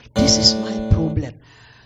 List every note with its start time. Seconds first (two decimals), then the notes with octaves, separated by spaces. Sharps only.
0.16 A2 D4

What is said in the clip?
This is my problem.